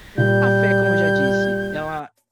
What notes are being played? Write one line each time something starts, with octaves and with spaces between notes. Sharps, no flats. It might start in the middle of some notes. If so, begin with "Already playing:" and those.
A#2 G3 G6